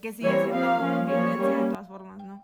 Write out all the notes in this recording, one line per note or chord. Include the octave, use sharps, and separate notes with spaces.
E3 G3 C4 C#5
F3 C4 F5
F3 A#3 C#4
F3 A#3 C#4 C#5
G3 A#3 C#4